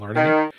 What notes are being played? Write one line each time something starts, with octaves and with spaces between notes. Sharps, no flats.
D#3